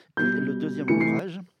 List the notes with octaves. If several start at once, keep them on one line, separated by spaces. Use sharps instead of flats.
B2 G3 G6
C3 E3 A3 C#7
C7